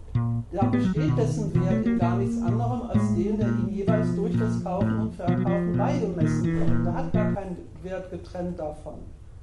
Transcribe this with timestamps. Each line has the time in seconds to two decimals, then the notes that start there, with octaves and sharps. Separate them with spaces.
0.15 A#2
0.61 A2 B3
0.73 B3
0.84 F#3
0.96 D#3
1.08 B2
1.55 B2 E3
1.70 A3
1.86 A#3
2.01 A#2 A#3
2.48 A#2
2.94 A2 G#3
3.41 A#2
3.87 B2 F3
4.34 A#2
4.81 A2
5.27 B2 F3
5.37 F#3
5.47 F3
5.74 B2
6.20 A#2 D#3
6.44 E3
6.67 A#2
7.14 A#2 F3